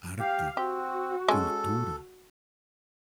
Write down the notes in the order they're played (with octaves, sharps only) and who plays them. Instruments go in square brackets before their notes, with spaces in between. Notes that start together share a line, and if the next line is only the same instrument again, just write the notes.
[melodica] G4 [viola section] F5
[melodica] C4 [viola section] F#4 [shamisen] G4
[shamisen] G#3 C#4 [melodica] A4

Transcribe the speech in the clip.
arte, cultura,